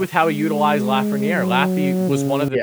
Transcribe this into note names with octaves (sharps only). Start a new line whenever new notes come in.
G#3
F#3
C#3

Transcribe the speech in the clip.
with how he utilized Lafreniere, Laffy was one of the yeah.